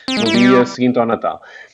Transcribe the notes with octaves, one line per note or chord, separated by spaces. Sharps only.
C4
G#3
E4
G3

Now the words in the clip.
no dia seguinte ao Natal.